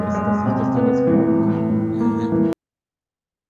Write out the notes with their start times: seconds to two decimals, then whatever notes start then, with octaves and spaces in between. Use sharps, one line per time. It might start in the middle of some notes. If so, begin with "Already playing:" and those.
Already playing: F#2 G#3
0.15 G#3
0.46 C3
0.76 B3
1.07 E3
1.38 A2
1.70 A2
2.00 A#3
2.32 E3